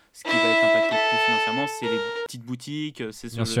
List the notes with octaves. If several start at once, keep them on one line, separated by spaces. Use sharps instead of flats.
E4 E5
A4
A#4